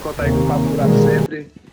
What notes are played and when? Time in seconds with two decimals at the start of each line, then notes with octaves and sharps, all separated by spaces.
0.20 D#2 C3 D#3 A#3 C#4
0.79 B2 D#3 E3 G3 G#3 A#3